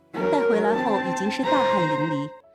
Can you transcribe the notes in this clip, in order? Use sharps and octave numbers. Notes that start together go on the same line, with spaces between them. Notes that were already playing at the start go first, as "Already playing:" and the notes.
F#3 A#4
C4 A5
C5 A#5